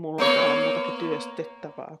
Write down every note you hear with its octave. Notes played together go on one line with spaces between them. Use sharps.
A#3 B3 C#5